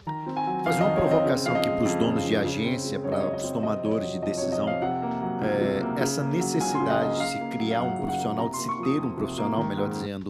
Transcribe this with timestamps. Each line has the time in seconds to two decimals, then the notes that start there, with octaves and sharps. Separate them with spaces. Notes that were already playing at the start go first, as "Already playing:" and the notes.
0.06 D#3 A#5
0.26 C4
0.37 G#5
0.46 F#3
0.66 F2 F5
0.81 D#5
0.85 D#3
0.96 C#5
1.06 C4
1.11 D#5
1.25 C#3
1.45 F2 F5
1.55 D#5
1.65 G#3
1.85 F2
2.04 C#3
2.24 F2
2.44 C#3
2.64 C4
2.84 G#3
3.04 F#2 C#5
3.12 D#5
3.20 C#5
3.24 C#3
3.33 D#5
3.44 C4
3.63 C3 D#5
3.83 F2 C#5
3.93 D#5
4.03 F#3
4.22 F2 D#5
4.38 C#5
4.42 C3
4.52 D#5
4.62 F2
4.67 F5
4.82 C3 F#5
5.02 A#3
5.22 F#3
5.41 C#2
5.61 C3
5.81 A#3
6.01 C#3
6.21 A#3
6.40 F#3
6.60 C#2 G#5
6.75 C6
6.80 C#3
6.90 D#5
7.00 A#3 D#5
7.19 C#3 F5
7.40 A#3
7.59 F#3
7.70 F5
7.79 F#2 F#5
7.99 C#3
8.08 F#5
8.18 A#3
8.38 C3 A#5
8.54 C6
8.58 A#3
8.69 C#6
8.78 F3
8.83 D#6
8.98 F2
9.17 C3
9.38 A#3
9.57 D#3
9.77 G#2